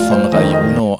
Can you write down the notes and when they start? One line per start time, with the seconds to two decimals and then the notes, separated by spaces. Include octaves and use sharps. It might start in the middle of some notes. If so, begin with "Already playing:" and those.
Already playing: F1 F4
0.11 C5
0.32 F2 D#3 D#5
0.53 D#5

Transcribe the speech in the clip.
von Rai Uno